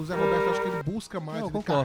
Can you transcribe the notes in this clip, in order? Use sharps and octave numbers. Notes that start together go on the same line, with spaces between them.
G3 A#4